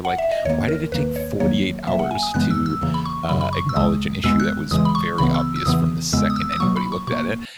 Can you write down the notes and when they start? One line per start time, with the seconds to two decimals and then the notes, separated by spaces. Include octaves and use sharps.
0.05 F#5
0.18 E5
0.31 D#5
0.45 D#2 D#3 A#3 C#5
0.68 A#4
0.92 D#2 D#3 A#3 B4
1.16 C#5
1.40 E2 D#3 F#3 A#3 C#5
1.87 B2 F#3 A#3 E5
1.99 F#5
2.11 G#5
2.23 D#6
2.34 F#2 C#3 E3 G#3 B3 F#6
2.50 E6
2.66 E6
2.81 E2 C#3 E3 A#3
2.94 B5
3.05 C#6
3.29 F#2 C#3 F#3 B5
3.41 B5
3.53 C#6
3.69 E6
3.76 C#2 C#3 G#3 D#6
4.24 E2 B2 G#3 B3 E6
4.40 F#6
4.71 E2 C#3 E3 G#3 D#6
4.85 B5
4.95 C#6
5.18 C#2 C#3 E3 B3 B5
5.34 E6
5.56 E6
5.65 E2 C#3 E3 B3 D#6
6.13 E2 C#3 G#3 B3 E6
6.30 D#6
6.36 E6
6.52 D#6
6.60 B2 F#3 A#3 C#6
6.76 B5
6.92 C#6
7.07 B2 A#3 C#6